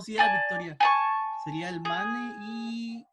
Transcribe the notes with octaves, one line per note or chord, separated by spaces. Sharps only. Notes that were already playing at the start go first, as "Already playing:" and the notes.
D5 G#5 A5
G#5 A5 C#6
G#4